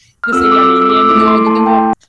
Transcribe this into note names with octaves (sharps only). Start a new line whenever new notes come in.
F6
C4 F4 A4 E6
D6
E6
D6
A3 E4 A4 D6
C6
A5
G5